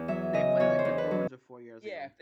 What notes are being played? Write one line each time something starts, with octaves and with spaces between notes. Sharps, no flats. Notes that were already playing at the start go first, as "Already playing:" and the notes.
Already playing: E2
F#3 E5
C#3 D#5
E2 C#5
C5
E2
B4
F#3